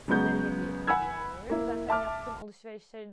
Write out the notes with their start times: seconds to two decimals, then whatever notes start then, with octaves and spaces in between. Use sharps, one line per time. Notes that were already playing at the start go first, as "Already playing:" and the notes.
0.08 C#3 F#3 G#3 B3 G6
0.87 F#5 G#5 B5 E6 G#6
1.50 A#3 E4
1.88 E5 A5 D6 F6